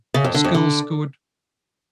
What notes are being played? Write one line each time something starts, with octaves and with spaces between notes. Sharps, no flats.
C#3
F2
D3
F2
D3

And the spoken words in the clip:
my school's good,